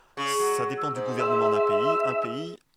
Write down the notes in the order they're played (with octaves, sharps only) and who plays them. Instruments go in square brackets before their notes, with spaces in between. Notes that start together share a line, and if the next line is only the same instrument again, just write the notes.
[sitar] C#3 [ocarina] C#6
[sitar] F#3
[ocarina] E6
[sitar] G#2 [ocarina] C5
[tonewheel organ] E5 [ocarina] C6